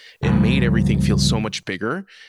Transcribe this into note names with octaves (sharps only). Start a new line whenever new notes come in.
C#2 G2 A#2 F3